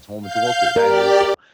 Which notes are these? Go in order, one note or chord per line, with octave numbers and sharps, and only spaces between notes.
F5 G6
G4 A#4 D5